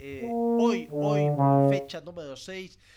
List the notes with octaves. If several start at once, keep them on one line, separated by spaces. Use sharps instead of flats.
A#3
D3
C#3